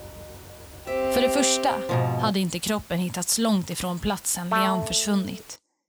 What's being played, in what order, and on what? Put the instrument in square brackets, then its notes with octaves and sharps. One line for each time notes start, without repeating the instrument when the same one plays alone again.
[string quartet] C4 G4 [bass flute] C5 [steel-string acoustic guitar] E5
[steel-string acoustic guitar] G#2 B2 F3
[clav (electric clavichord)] A3